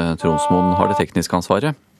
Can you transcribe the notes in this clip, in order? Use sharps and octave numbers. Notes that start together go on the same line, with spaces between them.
D4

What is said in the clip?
Tronsmoen har det tekniske ansvaret.